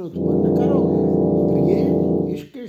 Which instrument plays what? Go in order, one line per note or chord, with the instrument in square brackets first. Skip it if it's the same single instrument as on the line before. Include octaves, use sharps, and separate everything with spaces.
[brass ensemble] F2 A#2 D3 E3 G3